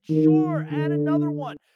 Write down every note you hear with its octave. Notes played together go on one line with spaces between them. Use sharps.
D#3
D3